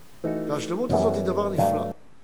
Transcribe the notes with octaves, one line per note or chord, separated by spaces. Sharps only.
E3 A3 D#4 F#4 A4
F#2 E3 G3 B3
G2 F#3 A3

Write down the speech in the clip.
והשלמות הזאת היא דבר נפלא.